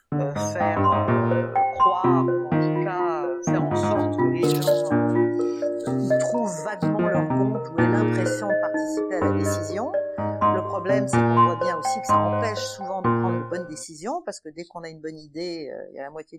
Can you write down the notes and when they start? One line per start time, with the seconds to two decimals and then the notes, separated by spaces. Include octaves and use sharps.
0.12 D3 G4
0.36 G#2 C5
0.60 G#2 G5
0.76 G2
0.84 C6
0.92 G#2
1.08 A#2 G4
1.31 C5
1.56 G5
1.80 C6
2.04 C3 F4
2.28 C5
2.52 D#3 F5
2.75 F4
2.99 F4
3.24 C5
3.47 D#3 F5
3.59 D3
3.71 G#2 F4
3.83 G#2
3.95 G#2 D4
4.18 C3 F4
4.43 D3 A#4
4.67 D5
4.91 A#2 D4
5.15 F4
5.39 A#4
5.62 D5
5.87 C3 A#4
6.10 D#5
6.34 A#5
6.58 A#4
6.82 D#3 A#4
6.99 F3
7.06 D#5
7.14 D#3
7.30 C3 A#5
7.55 A#4
7.78 A#2 D#4
8.02 G#4
8.26 C5
8.50 D#5
8.74 D#4
8.97 G#4
9.21 G2 C5
9.46 D#5
9.70 G4
9.94 D5
10.18 G#2 G#5
10.41 G#2 C6
10.65 G4
10.89 C3 D5
11.13 A#2 G#5
11.37 C6
11.61 C5
11.85 G5
12.09 G#2 C6
12.33 C5
12.57 C5
12.81 G5
13.04 A#2 C6
13.29 C5
13.53 C5